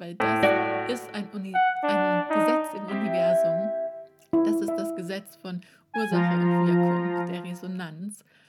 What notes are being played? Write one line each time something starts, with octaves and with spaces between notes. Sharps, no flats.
A2
F#4 D5
F#5
D4
D#4
C4 E4 G4 E5
E4
E5
G#5
F3 F4 A#5